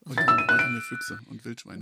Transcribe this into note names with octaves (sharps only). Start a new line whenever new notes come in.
A6
E6
D#7
F#6
D7